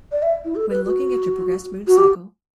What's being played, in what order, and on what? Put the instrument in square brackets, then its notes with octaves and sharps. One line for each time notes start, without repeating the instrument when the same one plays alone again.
[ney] D5
E5
E4
A4
B4
F#4
F#4
G4